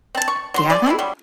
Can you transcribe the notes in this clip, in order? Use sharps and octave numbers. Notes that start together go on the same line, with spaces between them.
C4 A5
C#6
F#3 C6
G#4 D5
E3 G#3 C4 E4
F#3 G3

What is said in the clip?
Que hagan